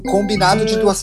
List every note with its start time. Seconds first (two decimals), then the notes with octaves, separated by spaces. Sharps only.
0.05 C4 B4 G5
0.36 D#3 C#7
0.52 A3
0.72 C#5 F#6 G6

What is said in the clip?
combinado de duas